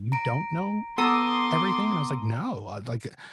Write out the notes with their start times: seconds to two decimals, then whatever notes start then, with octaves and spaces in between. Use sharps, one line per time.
0.12 A#5 D7
0.98 B3 A4 A#5 C6 D6 D#6